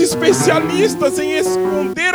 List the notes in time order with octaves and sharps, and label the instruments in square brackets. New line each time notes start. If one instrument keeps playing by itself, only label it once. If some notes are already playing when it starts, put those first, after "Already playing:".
Already playing: [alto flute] A#4
[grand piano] B2
[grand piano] C3 [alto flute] G#4
[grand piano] D3 [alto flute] A#4
[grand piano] D#3
[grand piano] E3 [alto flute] G#4
[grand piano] F3 [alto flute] D4
[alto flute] C4
F4
F#4
[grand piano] F#3
G3